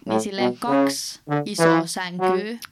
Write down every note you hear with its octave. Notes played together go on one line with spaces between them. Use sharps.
A2
B2
C#3
D3
E3
F#3